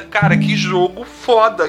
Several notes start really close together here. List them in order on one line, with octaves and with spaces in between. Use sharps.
D#3 F#3 G#3 C#4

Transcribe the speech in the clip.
Cara, que jogo foda.